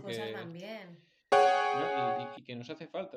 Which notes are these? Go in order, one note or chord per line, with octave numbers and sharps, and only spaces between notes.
G#4 C#5 F#5 G5